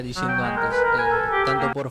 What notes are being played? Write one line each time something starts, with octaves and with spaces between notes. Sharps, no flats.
F#3
G5
G#3
A#4
B4
A#4
G#5
A4
G4
G4
A#3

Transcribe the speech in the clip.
diciendo antes, eh, tanto por